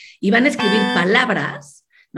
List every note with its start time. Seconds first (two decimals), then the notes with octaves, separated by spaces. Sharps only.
0.59 B3 A5 C#6 G6 A6